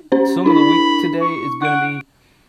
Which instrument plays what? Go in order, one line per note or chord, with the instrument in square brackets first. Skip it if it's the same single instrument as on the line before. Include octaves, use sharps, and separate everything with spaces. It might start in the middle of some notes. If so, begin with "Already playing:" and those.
[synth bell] C#4 C5
[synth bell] D4 E4 [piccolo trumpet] B5
[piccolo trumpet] C#6
[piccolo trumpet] F#5 [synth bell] C#6 D7